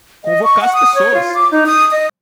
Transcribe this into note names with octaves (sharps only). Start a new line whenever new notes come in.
D#5
C#6
F#5
D#6
C#5
F4
D6
D#4
D#6
D#5